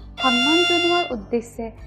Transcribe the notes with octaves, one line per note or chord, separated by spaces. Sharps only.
F5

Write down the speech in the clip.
সন্মান জনোৱাৰ উদ্দেশ্যে